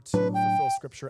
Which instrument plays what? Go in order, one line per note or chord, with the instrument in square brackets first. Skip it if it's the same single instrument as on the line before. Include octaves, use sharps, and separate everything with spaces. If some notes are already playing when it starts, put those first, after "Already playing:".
[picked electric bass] A2 F#3 D4 [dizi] B4
[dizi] G5